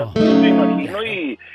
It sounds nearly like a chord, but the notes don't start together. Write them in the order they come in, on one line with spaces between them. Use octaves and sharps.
A3 D#4 C#3 F#3